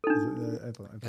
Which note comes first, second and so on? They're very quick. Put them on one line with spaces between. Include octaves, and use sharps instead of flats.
A4 D#4 D4